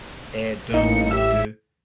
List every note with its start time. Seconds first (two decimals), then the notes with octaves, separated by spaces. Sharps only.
0.74 A1 A#3 D#4 C#7
1.11 G4 E5 E6